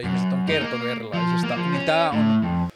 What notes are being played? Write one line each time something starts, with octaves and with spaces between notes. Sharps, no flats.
F#2
D#4
A#3
F3
A#3
F3
C#4
A2
F2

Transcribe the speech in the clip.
ihmiset on kertonut erilaisista, niin tämä on